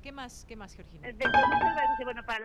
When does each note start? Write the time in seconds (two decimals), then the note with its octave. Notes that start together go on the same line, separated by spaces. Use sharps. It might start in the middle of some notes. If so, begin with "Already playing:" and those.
1.25 G6
1.34 G#5
1.43 B5
1.52 G#5
1.61 A5